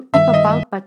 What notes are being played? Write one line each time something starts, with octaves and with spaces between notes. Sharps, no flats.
G2 D#3 G3 E5
D#5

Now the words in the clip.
и попал под